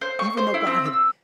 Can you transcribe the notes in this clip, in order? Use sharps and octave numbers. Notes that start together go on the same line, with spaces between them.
C5
C#6
C5
E4
C4
E6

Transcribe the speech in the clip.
even though God had,